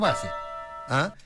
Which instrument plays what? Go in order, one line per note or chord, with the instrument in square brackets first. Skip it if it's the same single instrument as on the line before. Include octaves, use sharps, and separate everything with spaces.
[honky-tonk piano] D5 E5 A#5 E6 A6